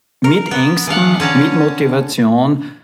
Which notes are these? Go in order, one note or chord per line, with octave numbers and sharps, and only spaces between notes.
A#4
B3
E3 D4 F5 F#5
D3 C#4 A5 A#5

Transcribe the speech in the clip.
mit Ängsten, mit Motivation,